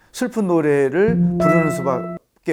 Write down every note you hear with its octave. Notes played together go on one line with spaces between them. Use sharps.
F3
E5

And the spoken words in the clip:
슬픈 노래를 부르는 수밖에